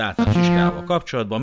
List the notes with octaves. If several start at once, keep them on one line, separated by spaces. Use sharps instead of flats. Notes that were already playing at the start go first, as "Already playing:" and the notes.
A#3
G#2
F3